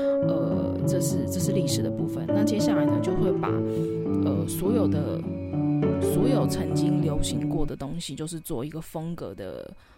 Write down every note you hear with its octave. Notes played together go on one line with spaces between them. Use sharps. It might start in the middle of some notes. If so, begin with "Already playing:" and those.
Already playing: C#4
E3
F#2
C#3 E3
F#2
C#3 E3
A2
E3
A2 D4
E3 D4
D4
A2 E4
F#4
E3
G4
A2 A4
E3
G2
E3
G2
E3
F#2
D3
F#2 A4
G4
D3
F#4
F#2
D3
F#2
D3